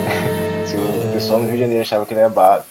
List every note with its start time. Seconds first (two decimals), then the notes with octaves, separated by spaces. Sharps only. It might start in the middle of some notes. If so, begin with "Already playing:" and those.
Already playing: G2 C3 F3 A3 D#4 A4
0.78 D3
0.85 C3
0.94 A#2
1.01 A2
1.29 A#2